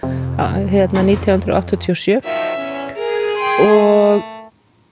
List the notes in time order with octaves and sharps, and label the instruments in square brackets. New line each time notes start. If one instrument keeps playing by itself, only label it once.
[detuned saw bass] F2 [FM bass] C3
[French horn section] D#3 F3 F#3 [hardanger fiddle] E5
[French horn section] E2 C#4
[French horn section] G#4 [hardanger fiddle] A#4
[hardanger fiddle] G5 C6
A3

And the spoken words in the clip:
hérna 1987 og